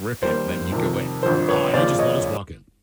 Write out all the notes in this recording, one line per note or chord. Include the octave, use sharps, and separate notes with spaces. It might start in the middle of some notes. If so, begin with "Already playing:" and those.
D#2 D#3 G3 C5
F2 C3 D#3
G#1 G2 D3 F3 C5
B4 C#5
D#2 C#3 F3 C5 D5
C#5 D#5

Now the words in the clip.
rip it, and then you'd go in. Ah, they just let us walk in.